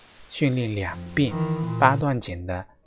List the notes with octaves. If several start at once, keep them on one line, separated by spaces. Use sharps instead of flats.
F2
D#3 E3
A#2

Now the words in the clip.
训练两遍八段锦的